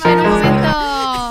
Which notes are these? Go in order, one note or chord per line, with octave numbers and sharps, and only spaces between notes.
F3 A#4
G#3
C#2